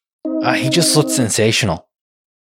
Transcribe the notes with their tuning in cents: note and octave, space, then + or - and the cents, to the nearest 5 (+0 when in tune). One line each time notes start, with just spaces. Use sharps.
C4 +0 D#4 +30